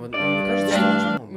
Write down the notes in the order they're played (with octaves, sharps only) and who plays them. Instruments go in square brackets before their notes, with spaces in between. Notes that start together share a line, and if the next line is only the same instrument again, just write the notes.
[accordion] G2 [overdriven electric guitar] D5
[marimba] G3 A3 [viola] D4 F5